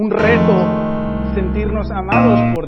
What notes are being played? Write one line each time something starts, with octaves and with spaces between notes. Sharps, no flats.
F2 D#3 G#3 A3
C2
A#2 D#4 D#7 E7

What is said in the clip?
un reto sentirnos amados por